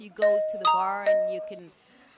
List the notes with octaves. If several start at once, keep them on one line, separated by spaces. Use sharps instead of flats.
D#5
A#5 D#6
D#5